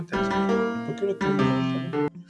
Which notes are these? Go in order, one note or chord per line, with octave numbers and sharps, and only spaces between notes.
G3
G3
A#3
G3
C3
D3